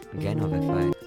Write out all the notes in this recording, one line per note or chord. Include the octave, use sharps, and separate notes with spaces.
D#3
D#3
C#4
F4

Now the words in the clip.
Genovefai